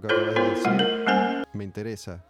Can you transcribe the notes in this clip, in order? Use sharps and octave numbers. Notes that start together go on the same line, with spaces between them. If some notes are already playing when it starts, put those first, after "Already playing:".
E4 F4 A4 C5 C#5
B3 E4 F4 A#4 C5
G3 A3 F#5
A#4
G3 A#3 C#4 C5 G#5